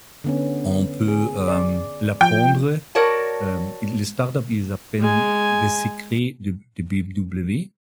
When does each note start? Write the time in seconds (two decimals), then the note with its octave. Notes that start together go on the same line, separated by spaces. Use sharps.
0.24 D3 B3 C#4
1.08 G#4
1.48 D5
2.21 F3 G5
2.95 F#4 A#4 C#5 D5 A5
4.99 G#3 G#5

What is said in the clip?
on peut l'apprendre. les startups ils apprennent des secrets de, de BMW